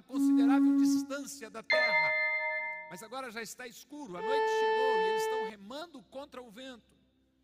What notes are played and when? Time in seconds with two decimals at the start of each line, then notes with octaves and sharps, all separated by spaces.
0.13 C#4
1.70 D#5 A#5 A6 C7
4.20 A4